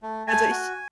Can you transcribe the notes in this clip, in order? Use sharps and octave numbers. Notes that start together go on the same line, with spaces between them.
A3
A3 G#5
F#4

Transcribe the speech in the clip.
also, ich